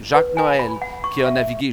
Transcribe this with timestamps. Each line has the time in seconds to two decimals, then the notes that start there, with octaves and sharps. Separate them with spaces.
0.15 B4
0.37 G#5
0.59 B5
0.82 F#5
1.04 C#6
1.26 E5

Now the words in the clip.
Jacques Noël, qui a navigué